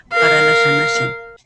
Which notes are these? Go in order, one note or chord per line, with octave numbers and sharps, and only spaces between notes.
A#4 F5